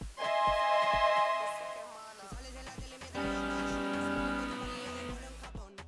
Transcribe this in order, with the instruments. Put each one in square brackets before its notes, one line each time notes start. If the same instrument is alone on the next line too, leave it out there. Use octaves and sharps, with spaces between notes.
[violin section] D#5 E5 G#5 C6
[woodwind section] G3 C#4 [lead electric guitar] B3 D#4